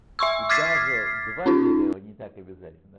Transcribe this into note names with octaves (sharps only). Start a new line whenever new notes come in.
E5 C6 C#6 E6
D6 F6 G#6 A6 B6 C7
C#4 D#4 F4